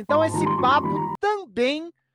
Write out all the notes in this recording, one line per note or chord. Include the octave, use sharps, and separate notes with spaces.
G#2 C6
A5
D#3 G3 A#5
C6
F#2 C#6
C6
D#3 G3 B5
A#5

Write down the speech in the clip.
Então, esse papo também